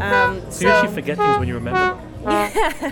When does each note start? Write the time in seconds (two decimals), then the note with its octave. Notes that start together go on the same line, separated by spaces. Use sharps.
0.11 B4
0.65 B4
1.19 G#4
1.73 F#4
2.27 G#3